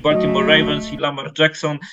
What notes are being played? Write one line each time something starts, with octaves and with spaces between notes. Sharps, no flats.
F#3 A3 D#5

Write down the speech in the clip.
Baltimore Ravens i Lamar Jackson.